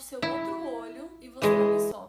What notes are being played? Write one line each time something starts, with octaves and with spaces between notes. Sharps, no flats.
E4
E3 G#3